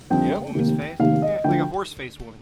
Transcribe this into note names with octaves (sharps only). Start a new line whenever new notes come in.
F2 D3 G3 G5
F1 D#2 D#3 A#3
F1 D#2 D#3 A#3 F5
D#5
D2 D3 F3 G5